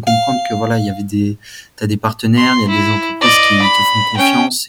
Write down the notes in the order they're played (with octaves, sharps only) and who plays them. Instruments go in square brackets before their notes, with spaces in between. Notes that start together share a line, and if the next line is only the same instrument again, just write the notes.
[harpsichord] F5
[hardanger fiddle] C6
E4
D5 D#5
B5
C#4 G5